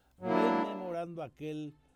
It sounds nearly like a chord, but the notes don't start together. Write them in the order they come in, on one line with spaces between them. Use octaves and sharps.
F#3 A#3 E4 D4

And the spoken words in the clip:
rememorando aquel